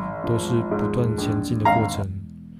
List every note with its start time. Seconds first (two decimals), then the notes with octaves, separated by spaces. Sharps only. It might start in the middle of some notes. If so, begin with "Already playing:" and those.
Already playing: G#1
0.24 F3
0.71 G#2
1.18 A#1
1.65 G#1 F5 A#5